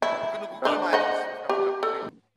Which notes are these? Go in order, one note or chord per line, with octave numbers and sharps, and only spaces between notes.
E4
D4 C5
C5 D#5 F#5
G4
A4